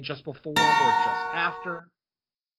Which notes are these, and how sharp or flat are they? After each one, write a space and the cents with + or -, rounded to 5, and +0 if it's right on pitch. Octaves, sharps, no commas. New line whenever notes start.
F#4 +0 A#4 +0 A#5 -45